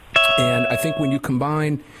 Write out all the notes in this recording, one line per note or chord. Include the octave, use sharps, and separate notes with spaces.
C#5 E5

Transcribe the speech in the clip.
And I think when you combine,